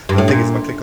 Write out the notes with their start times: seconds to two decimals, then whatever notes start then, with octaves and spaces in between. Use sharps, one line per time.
0.09 G2
0.18 A2
0.28 A#2